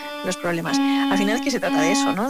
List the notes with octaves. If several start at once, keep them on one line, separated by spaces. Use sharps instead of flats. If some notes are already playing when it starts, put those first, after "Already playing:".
Already playing: D4
C#4
C#4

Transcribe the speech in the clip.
los problemas. Al final es que se trata de eso, ¿no?